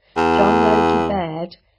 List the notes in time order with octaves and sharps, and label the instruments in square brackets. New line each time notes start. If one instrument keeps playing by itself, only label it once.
[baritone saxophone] E2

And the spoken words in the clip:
John Logie Baird